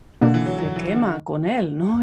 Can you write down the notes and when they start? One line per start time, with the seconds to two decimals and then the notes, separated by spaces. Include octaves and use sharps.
0.21 B2 D3 A#3 D4
0.34 E3
0.46 F#3
0.58 F#3
0.76 E3
0.94 D3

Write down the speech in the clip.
se quema con él, ¿no?